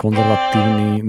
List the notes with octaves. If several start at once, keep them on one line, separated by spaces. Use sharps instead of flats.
C4 D5